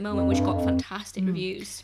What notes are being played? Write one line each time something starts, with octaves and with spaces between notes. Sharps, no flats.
F2
G2
F2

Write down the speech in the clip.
moment, which got fantastic reviews.